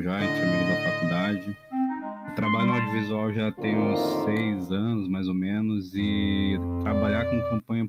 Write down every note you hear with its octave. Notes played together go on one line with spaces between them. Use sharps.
A2 D3 D#5
C4
D#4
G#3
D4
C6
G3
A5
F2 A2 D3 D#3 A#3 F4
F2
D5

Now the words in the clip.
já, a gente é amigo da faculdade. trabalho no audiovisual já tem uns seis anos, mais ou menos, e trabalhar com campanha